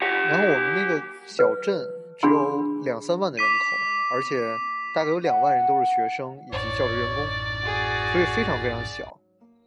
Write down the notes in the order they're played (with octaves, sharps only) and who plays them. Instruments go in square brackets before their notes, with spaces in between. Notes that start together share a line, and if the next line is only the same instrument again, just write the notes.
[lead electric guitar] G4 F#5
[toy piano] B4
D4 G#4 G#5 B5 C6
[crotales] D6 B6 D#7
[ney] F#5
[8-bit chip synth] A1 F#2 A2 [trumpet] C#5 [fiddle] D5
[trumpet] F#4 [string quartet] G#4